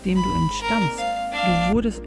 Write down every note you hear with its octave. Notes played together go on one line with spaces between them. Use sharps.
B5
A#4
F5
D4 F5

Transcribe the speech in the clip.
dem du entstammst. Du wurdest